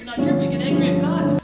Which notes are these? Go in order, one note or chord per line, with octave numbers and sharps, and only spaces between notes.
G2 D3 F3 A3 C#4
G2 D3 F3 A3 C#4
D3 F3 A3 C#4